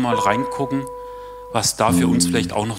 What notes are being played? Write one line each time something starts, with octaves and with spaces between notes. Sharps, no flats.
B4
F2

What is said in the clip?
wir mal reingucken, was da für uns vielleicht auch noch